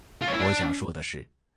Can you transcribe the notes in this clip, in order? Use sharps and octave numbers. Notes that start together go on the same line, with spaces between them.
F4
C#5
E4
D4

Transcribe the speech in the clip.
我想说的是，